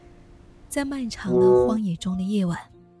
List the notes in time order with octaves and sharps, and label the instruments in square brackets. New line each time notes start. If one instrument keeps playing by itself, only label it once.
[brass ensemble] B2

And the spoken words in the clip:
在漫长的荒野中的夜晚，